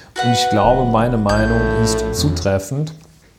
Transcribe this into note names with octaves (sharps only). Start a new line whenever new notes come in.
F#4 B4 F#5
D1
A#1 A2 G6
F2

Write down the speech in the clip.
und ich glaube, meine Meinung ist zutreffend.